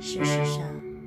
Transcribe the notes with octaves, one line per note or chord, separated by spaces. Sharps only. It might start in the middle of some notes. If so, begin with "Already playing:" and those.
D3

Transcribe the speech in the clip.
事实上，